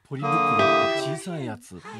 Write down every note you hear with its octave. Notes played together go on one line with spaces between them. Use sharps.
D3 A#3 D#6
E4 G4 E5